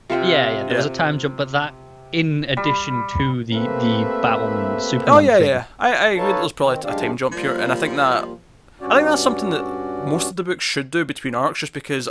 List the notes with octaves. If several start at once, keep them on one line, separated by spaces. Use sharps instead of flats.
C3 F4 C5 G5
G3
A3 A#3 C4 G4 B4 E5
D#4 A4 B4 C#5 F5 A5
D#3 C4
F#2 G#3 D4 G4 D5 F5
F3 G3 A#3 F4
G2 C#4 F#4 D5